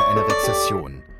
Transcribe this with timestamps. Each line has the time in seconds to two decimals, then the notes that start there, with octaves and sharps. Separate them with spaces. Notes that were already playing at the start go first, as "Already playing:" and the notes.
Already playing: C#5 D5 E5 C#6
0.16 A4
0.30 D5
0.43 G4